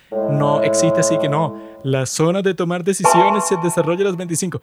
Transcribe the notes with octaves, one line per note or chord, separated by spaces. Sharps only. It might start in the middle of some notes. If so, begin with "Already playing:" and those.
A2 G#3
B4 E5 G#5 A5 C6 C#6